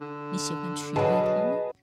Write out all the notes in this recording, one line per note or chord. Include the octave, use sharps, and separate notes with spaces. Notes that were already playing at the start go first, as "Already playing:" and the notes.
D3
B2 F#3 G#4 B4 D#5 A5